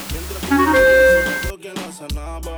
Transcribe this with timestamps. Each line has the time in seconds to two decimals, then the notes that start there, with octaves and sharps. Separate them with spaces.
0.51 C#4
0.58 F#4
0.66 D#4
0.74 C5